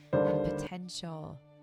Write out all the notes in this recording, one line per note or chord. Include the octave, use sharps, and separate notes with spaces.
D#2 D3 G3 D4 C5